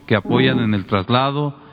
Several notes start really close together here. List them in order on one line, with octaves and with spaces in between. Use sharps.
G#3 E3 G3 F2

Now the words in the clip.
que apoyan en el traslado,